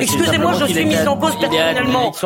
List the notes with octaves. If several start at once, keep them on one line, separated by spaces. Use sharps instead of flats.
G#2 B5
G#2
B3
F#3
G#2
F#3
A#3 A#5
A#3
B5
C#4
C#3 C#6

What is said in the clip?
Excusez-moi, je suis mise en cause personnellement.